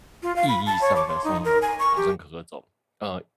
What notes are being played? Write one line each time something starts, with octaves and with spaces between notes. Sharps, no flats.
F4
F5
B5
A5
C#5
D6
C6
D#4
A#4
G#5
C#6
G4